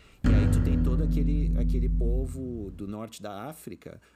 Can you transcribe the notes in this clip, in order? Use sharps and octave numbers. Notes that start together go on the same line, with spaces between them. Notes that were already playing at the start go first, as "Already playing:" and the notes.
G1 E2